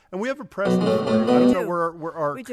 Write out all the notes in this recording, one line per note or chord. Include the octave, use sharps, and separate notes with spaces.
B1 B2
G#3
A2 A3
A2 A3
B2 B3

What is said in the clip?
And we have a present for you. I don't know where, where our We do.